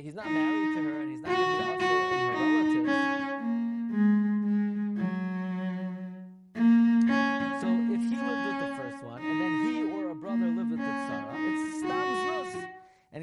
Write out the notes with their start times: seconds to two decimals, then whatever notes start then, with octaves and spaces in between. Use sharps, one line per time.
0.22 D#4
1.27 F#4
1.80 F#4
2.32 D#4
2.86 C#4
3.39 A#3
3.92 G#3
4.44 G#3
4.97 F#3
6.55 A#3
7.07 C#4
7.60 A#3
8.14 C#4
9.19 D#4
10.25 A#3
10.78 C#4
11.31 D#4
11.83 F#4